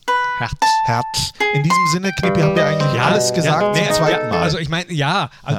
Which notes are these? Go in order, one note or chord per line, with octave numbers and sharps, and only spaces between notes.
B4
A5
G#4
C6
G5
G2
G3
D#5
C4
B2
G#3
D#4
A4
A4